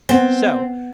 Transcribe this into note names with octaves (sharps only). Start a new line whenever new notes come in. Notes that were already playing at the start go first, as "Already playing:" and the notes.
B3 C4